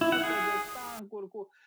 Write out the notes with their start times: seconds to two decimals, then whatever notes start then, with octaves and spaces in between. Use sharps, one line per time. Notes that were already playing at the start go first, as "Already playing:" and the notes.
0.01 E4
0.12 F#5
0.23 G#4